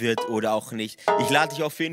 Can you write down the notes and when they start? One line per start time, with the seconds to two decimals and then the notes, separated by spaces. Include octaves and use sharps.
0.18 B4
1.08 G#3 A4 E5 A#5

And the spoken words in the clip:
wird oder auch nicht. Ich lade dich auf jeden